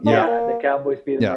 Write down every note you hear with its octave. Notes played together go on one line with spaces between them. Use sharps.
D4
F4
F#4
E4
A#3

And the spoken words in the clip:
Yeah. yeah. the Cowboys beat them yeah.